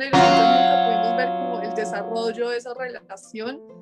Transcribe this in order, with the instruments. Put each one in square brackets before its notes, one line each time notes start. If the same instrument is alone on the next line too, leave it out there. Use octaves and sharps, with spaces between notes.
[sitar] F#3 F4 F#4